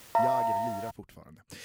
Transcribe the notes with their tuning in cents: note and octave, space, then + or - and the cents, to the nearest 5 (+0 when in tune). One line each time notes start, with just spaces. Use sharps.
F5 -35 A#5 -30